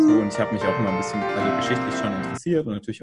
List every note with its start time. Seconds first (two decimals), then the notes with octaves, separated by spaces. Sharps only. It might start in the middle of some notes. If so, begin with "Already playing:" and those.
Already playing: C2 A#2 F3 C5 E5
0.08 A#4 D5
0.35 A#4 D5
0.61 C2 A#2 F3 A4 C5
0.87 F4 A4
1.14 F4
1.21 G4
1.29 D4 F4
1.39 C2 A#2 F3 C4 E4
1.60 A#3
1.66 C4
1.92 C4 E4
2.19 A#2 F3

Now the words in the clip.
So, und ich habe mich auch immer ein bisschen, also geschichtlich schon interessiert und natürlich